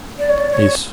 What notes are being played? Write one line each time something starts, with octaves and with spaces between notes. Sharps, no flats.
D5
C#5
D5
C#5